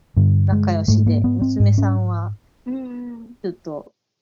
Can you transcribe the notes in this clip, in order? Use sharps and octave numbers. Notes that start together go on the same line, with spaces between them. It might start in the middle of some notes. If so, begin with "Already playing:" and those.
G2 D3
G#3
G#2 A3
A#3
B3
C4
G#2
C#4